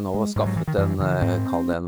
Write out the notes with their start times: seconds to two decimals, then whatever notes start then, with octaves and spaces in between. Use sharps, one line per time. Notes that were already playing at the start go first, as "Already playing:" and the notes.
0.14 G#3
0.36 G#2
0.46 F#3
0.56 E3
0.67 D#3
0.78 F#2 E3
0.99 C#3 E3
1.22 G#2 C4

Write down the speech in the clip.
nå skaffet en, eh, en